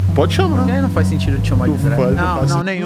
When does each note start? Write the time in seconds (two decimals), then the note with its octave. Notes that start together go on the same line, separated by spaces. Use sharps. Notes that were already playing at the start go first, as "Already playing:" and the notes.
Already playing: F#2
0.09 E3
0.22 G#3
0.37 F#2
0.52 F#2
0.67 E3
0.81 E3
0.96 F#2
1.10 C#3
1.25 G#1
1.39 E3
1.54 F#2
1.68 B3
1.83 C#3
1.97 F#3
2.12 E2
2.27 B3
2.41 C#3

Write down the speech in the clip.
Pode chamar. Porque aí não faz sentido te chamar Não de André. faz, não não, faz não, nenhum.